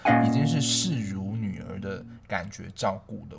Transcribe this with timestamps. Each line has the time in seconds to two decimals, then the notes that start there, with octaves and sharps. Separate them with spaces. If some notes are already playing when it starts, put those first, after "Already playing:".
0.05 A#2 C#4 D#5 F5 F#5 G#5